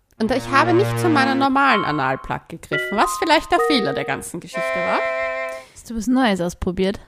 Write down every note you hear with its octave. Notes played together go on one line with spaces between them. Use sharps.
A#2
C6 C#6 E6 F6 C#7 G7
F#4 D#5 F6 B6 F#7
C6 D#6
A#4 F#5 D#6 A#6
C4 E5